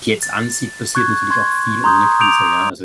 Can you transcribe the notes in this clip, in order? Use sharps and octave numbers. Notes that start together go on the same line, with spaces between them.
A6
C#6 F#6 G#6
C6 G#6
A#5 C6 D#6 G6
D6 D#6 G6 D7 F7